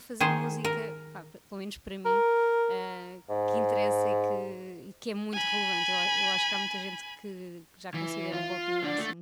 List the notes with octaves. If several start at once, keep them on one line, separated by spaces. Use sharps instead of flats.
D#3 G#4 C5
A#4
A#4
G#2
G#5 B5
E3
F4
D3 D4
A3